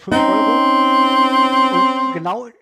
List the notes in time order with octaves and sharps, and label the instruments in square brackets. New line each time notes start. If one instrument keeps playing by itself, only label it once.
[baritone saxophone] C4 [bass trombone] C#4 [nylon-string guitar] D#4